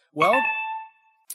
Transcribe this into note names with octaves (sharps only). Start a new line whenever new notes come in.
C#6
A5
A5